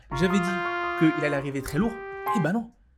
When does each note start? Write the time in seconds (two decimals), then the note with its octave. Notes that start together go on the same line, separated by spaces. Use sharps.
0.11 F4 A#5 C#6
0.30 C6 D#6
0.47 D#6 G6
0.65 C#6 F6
0.83 C6 D#6
1.55 G4
2.26 G#5 C6